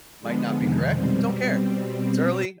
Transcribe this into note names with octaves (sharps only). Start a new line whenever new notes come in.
D3 F3 G#3 B3
F2 C3 D#3 G#3
B2 G3 C4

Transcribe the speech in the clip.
Might not be correct. Don't care. It's early.